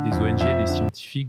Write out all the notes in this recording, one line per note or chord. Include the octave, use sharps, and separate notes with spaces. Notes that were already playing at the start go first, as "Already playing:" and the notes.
Already playing: D3
F2
F2 E5
D3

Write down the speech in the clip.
des ONG, des scientifiques,